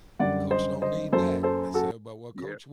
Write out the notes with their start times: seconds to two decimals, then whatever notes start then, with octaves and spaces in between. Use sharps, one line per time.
0.19 F#2 D3 G3 D5 F#5
0.51 C5 D#5
0.82 C5 D#5
1.12 F#2 F#3 A#3 A4 C5
1.43 A4 C5
1.74 F#4 A4